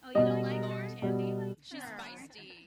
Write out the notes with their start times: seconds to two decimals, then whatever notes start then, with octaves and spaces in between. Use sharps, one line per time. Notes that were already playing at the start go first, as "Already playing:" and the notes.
0.15 B2 G3 D#5
1.02 B2 G3